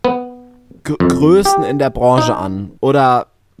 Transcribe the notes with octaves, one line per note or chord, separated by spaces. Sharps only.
B3
F2
G4
D#4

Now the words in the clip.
Größten in der Branche an oder